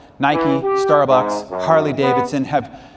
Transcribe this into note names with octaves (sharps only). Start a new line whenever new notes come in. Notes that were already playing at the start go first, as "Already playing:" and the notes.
E3
G4
G#2
F#2
B3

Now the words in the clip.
Nike, Starbucks, Harley Davidson have